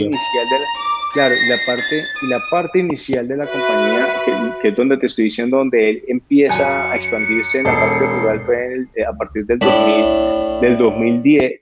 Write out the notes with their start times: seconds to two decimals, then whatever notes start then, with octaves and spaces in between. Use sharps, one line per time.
0.13 A#5
0.77 D6
1.13 A#6 C7
1.79 A6
2.17 D#6
3.45 F#4 B4 E5
6.49 F#2 G#5 C#7
7.65 E1 A4 C7
9.61 A2 D4 B5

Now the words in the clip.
inicial de la, Claro, y la parte, y la parte inicial de la compañía, que, que, es donde te estoy diciendo, donde él empieza a expandirse en la parte rural, fue eh, a partir del 2000, del 2010,